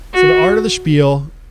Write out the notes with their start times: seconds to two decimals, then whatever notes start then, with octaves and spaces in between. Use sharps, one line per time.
0.14 F#4